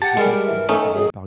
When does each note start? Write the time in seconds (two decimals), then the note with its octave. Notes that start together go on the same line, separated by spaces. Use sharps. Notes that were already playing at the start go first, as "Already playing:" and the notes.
0.02 G4 F#5 A5
0.17 G3 G#3 G4 A#4
0.47 E3
0.69 D#3 A3 C#4 D#4 A4
0.94 F#2 G#4